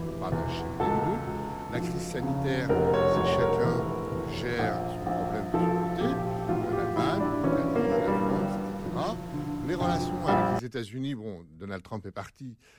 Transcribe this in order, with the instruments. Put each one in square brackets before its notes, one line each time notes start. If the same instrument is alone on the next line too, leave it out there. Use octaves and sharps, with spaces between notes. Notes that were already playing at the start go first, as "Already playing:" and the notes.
Already playing: [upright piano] F1 E3 G4
E2
C#2 A4
C#2
F3
C#3
F1 A#4
C#5
F1 C#5
A#4
E3
E2
A#1
A#1
F3 A4
A#2 G4
A1 F4
G4
A1 E4
D4
E3 C#4
A#3
G2
G3
G1
F3
D3
F2
A#1 G3